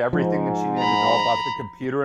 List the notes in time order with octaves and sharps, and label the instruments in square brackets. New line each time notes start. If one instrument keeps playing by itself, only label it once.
[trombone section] G#2 [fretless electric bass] F3
[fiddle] A#5 B5